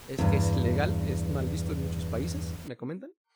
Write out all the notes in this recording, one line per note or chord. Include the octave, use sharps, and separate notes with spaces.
E2 G2